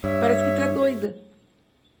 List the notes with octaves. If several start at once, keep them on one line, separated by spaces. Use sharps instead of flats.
G2 C#5 E5